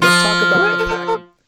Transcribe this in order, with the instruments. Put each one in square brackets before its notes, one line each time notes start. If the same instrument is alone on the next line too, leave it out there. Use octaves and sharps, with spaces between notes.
[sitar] F3 F4